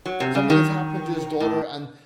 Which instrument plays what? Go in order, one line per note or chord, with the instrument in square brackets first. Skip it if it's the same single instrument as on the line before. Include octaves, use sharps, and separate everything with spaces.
[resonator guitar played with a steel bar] F#3
C3
C#3
D#3
A2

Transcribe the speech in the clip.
Something has happened to his daughter, and